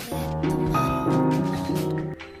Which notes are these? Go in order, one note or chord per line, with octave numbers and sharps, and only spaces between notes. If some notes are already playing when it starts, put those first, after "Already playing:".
D#2
D#3 F#3
C2 D#6
C3 D#3 F#3
F#2
D#3 F#3